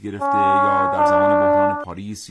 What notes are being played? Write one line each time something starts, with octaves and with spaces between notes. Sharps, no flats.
C#4
D4